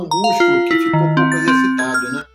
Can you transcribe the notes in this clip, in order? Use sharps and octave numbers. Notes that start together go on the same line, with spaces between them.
A#5
F5
F4
E4
D#3
C4
A6
C4
G#6
F6